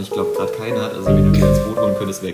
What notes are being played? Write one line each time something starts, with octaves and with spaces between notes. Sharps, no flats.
G#4 A#4
A4 B4
B4 C#5
A1 G2 D3 G3 C#5 D#5
C5 D5
C5 D5